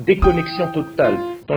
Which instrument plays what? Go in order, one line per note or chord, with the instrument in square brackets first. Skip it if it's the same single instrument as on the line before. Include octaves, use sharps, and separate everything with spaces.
[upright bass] E4 [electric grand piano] G5 D#6
[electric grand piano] F4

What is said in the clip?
déconnexion totale, dans